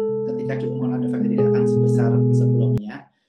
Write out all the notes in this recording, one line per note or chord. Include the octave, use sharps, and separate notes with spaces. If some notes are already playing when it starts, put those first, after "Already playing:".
Already playing: G#3 A4
C3
B3
C3
B3
B3
B3
G#3
B2 G#4
B3
B2
B3
B2
B2
B2